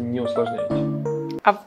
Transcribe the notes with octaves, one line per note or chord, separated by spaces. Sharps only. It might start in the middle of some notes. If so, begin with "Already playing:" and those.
Already playing: G2 A#3
D5
E5
F5
D5
D3 A3 C#4 E4 D5
A#4